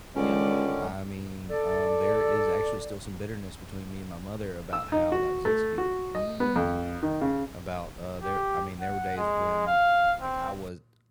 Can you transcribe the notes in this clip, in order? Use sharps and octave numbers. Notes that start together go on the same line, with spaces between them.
C#2 D3 D#3 G#3 C#4 D5
A4 D5
E6
D#4
F#4
A3
F#4
D#5
B3
F2
D#3
C#3
G4
F#5
G#3
F5
C4